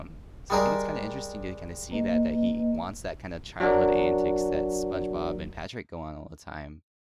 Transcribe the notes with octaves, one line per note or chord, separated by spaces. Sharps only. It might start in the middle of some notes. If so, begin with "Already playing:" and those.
G3 G#3 A#4
A#3 B4 D#5
F#3 D4 F#4 A#4